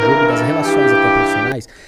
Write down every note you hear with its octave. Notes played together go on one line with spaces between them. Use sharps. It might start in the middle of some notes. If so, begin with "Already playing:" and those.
Already playing: G2 E3 A#4
A4
G2 E3 G4